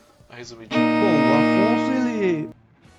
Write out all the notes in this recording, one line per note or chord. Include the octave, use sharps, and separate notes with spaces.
A#2 D#4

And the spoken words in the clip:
uma resumidinha. Bom, o Afonso, ele.